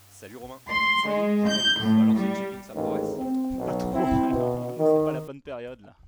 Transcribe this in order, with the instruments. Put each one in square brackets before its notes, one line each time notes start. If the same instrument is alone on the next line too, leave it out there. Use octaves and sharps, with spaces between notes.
[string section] C6
G#3
G6
A2
G3
[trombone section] A1 D#2 G#2
C4
B1
C4 E4
B2
D#3